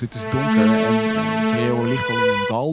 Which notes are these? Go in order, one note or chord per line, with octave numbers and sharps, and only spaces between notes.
A3
B4